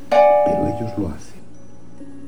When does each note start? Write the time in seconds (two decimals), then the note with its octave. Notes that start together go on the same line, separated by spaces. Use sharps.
0.11 D5 F#5 G#5